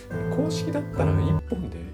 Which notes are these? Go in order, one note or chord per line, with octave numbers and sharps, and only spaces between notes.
A2 E3 B3 C5
G1 F#2 D#3